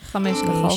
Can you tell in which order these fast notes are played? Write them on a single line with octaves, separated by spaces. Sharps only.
E4 A4 C4 D4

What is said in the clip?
חמש ככה, אה, אוקיי.